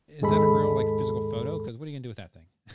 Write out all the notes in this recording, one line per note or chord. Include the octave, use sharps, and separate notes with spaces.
D#2 G#2 G#3 A4 B5